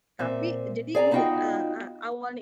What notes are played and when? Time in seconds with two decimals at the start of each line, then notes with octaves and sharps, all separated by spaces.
0.19 A#2 C4 E5
0.95 G#4 D5 G#5 A#5
1.11 B3 D#4 F4 F#4 D#5 G5